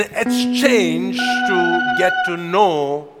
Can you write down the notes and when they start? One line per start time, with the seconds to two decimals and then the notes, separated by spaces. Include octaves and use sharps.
0.26 B3
1.19 F#5 F#6